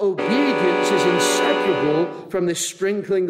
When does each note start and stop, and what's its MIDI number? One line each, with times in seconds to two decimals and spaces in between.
0.18 2.26 54
0.18 2.26 55
0.18 2.26 59
0.18 2.26 62
0.18 2.26 68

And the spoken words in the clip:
obedience is inseparable from the sprinkling